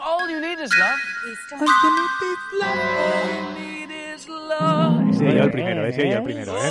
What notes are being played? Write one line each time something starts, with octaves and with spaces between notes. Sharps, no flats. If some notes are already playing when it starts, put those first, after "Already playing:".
G#6
F6 F#6 G#6 A#6 B6 D#7
C6 D6 D#6 F#6 G6 B6
G6
C2 G2 F#3 C5 B5
D3 E3 F3 G3
E3 F3 A#3
G#3 C4
D#3 C4 A4
G#3 C5 D5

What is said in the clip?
All you need is love. Please don't stop. All you need is love. Muy yo el primero, yo el primero, ¿eh?